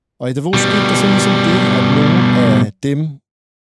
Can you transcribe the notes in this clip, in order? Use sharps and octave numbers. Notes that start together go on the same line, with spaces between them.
B2 G3